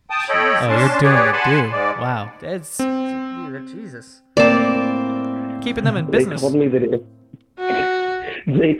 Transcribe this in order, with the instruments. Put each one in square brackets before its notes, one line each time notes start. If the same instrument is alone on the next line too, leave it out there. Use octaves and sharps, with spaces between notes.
[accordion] G5 A5 D#6
A4 C#5 D#5 G5 B5
C#4 D4 A5 C6
G4 G#4 B4 C#5 D5
F#5 G#5 A5 B5 C6
G#2 G#3 D5
[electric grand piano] C4
[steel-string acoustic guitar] A2 A#3 C4 [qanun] D5 A5
[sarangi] F#4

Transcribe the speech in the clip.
Jesus. Oh, you're doing the do. Wow. That's yeah, Jesus. Keeping them in business. They business. told me that if they